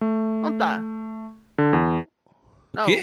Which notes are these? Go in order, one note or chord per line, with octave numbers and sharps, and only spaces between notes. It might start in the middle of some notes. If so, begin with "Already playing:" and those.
A3
D3
E2